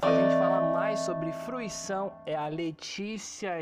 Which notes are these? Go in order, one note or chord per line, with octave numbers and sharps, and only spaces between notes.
E3 A3 C4 A4 D5 D#5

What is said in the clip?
a gente falar mais sobre fruição é a Letícia